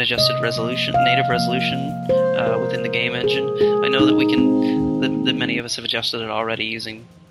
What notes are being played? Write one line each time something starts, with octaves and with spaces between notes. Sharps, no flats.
C3 D#5
F3 A#3
C3 F5
F3 A#3
C3
G#3 C5
C3 A#4
G#3
A#2 G#4
G#3 G#4
A#2 D#4
G#3 C4
D#3
A#3